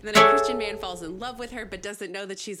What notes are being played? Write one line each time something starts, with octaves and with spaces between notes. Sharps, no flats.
G#4 A4 C#5 D5 E5 F#5